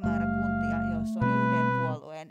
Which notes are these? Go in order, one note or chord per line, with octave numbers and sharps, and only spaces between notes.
F#1 G3 A3 F5
B2 G3 C4 B4